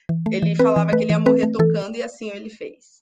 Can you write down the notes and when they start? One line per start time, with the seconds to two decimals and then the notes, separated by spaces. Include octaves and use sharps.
0.09 E3
0.26 A3
0.42 E3
0.59 C4 B4
0.76 E3
0.93 A3 B4
1.10 E3
1.26 C4 B4
1.43 A3
1.59 E3 A4